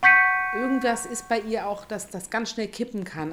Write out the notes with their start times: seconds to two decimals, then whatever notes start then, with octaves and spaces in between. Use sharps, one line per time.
0.03 F#5 C#6 G6 B6 C#7 D#7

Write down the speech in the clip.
irgendwas ist bei ihr auch, dass das ganz schnell kippen kann.